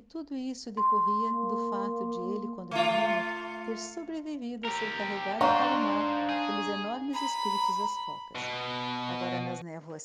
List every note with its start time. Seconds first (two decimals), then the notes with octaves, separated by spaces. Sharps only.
0.77 C6
1.29 A#3
2.71 A3 F4
4.65 G4 A#4
5.41 D4 D#4 C5 F5 A#5 C#6
6.29 G#4
7.14 A#5 B5
8.35 B2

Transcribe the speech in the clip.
tudo isso decorria do fato de ele, quando menino, ter sobrevivido a ser carregado para o mar pelos enormes espíritos das focas. Agora, nas névoas